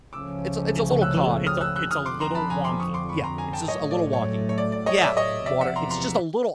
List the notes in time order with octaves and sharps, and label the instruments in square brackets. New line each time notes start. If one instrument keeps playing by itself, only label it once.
[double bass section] C#2 C#3 F3 A3 C#4 [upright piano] D6 E6
[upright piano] E6 F#6
D#6 F6
E6 F#6
E6 F#6
[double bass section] F2 D3 F3 [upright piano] D#6 F6
[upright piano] C6 D6
A#5 C6
A5 B5
G#5 A#5
C6 D6
C#6 D#6
C6 D6
B5 C#6
A#5 C6
G#5 A#5
G5 A5
[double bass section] A2 F#3 A3 [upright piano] C#5 D#5
[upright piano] D5
C#5
C#5
D5
D5
C#5 D#5
D5 E5
C#5 D#5
[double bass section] E2 C3 F3 [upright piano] D5 E5
[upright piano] E5 F#5
A#5 C6
A#5 C6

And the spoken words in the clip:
it's a, it's, a little con. It's a it's a little wonky. Yeah, it's just a little wonky. Yeah, water. It's just a little